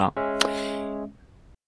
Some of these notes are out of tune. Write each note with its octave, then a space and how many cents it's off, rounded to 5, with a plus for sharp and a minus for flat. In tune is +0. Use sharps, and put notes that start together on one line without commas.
G#3 +0 C#4 -10 E5 +0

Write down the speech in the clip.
Hein.